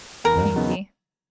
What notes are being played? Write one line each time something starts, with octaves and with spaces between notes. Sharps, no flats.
E2 A#4
C#3 F#3 B3 D#4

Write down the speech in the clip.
yeah. kinky.